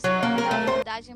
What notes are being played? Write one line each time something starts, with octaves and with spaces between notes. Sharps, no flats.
F#3
A#3
A#4
A3
C5